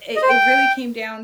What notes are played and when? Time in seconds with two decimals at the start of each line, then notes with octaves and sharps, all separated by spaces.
0.16 D#5
0.23 C5
0.29 G5